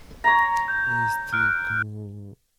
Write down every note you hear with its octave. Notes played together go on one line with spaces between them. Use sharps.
C#5 A#5
G6
F6 F#6 D7